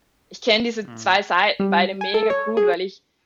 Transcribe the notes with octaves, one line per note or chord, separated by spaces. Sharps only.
G3
G#5
A4
C#5
G#4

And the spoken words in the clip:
ich kenne diese mhm. zwei Seiten beide mega gut, weil ich